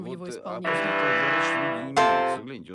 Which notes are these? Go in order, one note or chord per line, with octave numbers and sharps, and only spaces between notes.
G2 E3
C3 F4 A4 C5